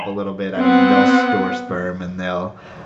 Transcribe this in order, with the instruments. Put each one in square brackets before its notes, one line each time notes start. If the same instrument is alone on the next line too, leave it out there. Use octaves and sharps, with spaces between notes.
[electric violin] B3 F#5 [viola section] C4